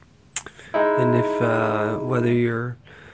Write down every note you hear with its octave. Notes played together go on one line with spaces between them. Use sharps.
G#3 D#4 E4